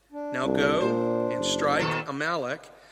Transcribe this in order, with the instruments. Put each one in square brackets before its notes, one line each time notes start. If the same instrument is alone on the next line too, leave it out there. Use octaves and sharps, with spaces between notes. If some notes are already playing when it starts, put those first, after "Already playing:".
[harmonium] D4
[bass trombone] C2
[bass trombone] A#2 [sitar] C5
[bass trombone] F#1
[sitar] A#2 D#3 A4